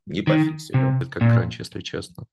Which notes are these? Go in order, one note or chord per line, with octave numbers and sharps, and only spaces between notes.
D#3
C3
A#2